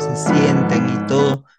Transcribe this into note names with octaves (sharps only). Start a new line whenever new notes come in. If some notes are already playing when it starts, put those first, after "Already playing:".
Already playing: G#1 A4
G#2 F3 B3
G#2
B3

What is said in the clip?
se sienten y todo.